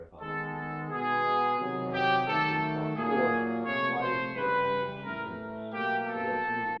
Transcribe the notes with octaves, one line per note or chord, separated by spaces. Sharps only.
D#3 G#3 B3 A4
A4
B2 G#3 B3 G#4
C3 D#3 F#3
G4
D#3 F#3 A3 A4
A#2 F#3 A#3 G#4
C3 F3 A3 C#5
C5
C#3 E3 G3 B4
A2 E3 A3 A#4
B2 F#3 A#3 G4
A4
A#2 F3 A#3